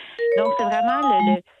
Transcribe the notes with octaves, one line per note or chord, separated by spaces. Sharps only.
A#4
C#5
B5
F5
F5
D#6
G#5
G#3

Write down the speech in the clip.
Donc, c'est vraiment le, le